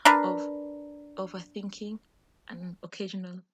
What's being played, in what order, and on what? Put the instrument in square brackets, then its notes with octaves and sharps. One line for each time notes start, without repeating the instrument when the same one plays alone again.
[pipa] D4 A#4 B4